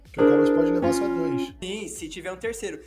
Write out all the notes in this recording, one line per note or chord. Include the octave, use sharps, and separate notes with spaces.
D4 E4 G#4 A#4 C5
C#4 F4